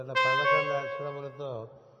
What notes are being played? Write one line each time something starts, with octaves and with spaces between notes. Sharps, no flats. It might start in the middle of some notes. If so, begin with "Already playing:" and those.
C5
C#5